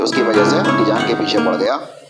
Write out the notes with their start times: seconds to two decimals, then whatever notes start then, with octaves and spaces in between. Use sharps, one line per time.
0.12 G#3 E4
0.34 G#2 C#3 D4
0.64 E4 C#5
0.96 D#3 D#4 F#5
1.37 A#3